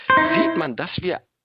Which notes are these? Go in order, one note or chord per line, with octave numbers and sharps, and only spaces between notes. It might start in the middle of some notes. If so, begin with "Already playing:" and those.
C5
D#4
E4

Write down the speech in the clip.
sieht man, dass wir